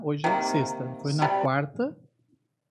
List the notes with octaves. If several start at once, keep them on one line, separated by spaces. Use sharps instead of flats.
C3 D#3 A#3
C3 G3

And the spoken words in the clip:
Hoje é sexta. Foi na quarta.